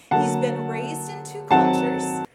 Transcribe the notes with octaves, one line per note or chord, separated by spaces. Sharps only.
D3 F#3 A#3 F#5 A5
D#3 F#3 C4 F#5 A5